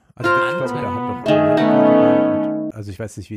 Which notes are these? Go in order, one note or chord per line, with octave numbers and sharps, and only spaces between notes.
F4 A#4 C5
B3
D#3 A3 G#4
A3 B3 C#4 D#4 F#5